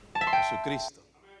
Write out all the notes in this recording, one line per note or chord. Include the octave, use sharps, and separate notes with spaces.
A5
E5
C6
G5